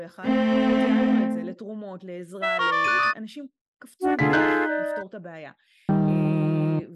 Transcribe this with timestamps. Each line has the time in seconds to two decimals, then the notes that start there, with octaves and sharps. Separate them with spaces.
0.25 A3 C4
2.42 E5
2.59 A#4 C#6
2.72 D5
2.84 F#6 A6 D#7
2.99 D#6 A6
4.01 D4 F#4
4.19 D3 F4 G#4 A4 B6
4.33 D#4 F#6 G6
4.67 D5
5.89 D#3 G3